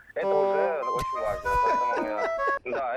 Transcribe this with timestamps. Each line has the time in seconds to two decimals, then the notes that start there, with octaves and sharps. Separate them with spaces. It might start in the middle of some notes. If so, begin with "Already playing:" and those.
0.23 G3
0.82 C6
1.15 D#5
1.45 B4
1.97 D#4
2.17 E5
2.38 C#5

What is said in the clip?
это уже очень важно, поэтому, я- да,